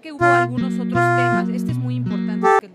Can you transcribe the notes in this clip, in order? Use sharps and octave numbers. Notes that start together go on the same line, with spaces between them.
B2 F4
F#3 A#3
B2 F4
F#3 A#3
B2
F#3 A#3
G4 A4